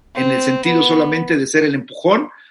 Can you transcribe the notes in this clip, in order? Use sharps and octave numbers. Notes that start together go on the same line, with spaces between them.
C4
B3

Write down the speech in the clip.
en el sentido solamente de ser el empujón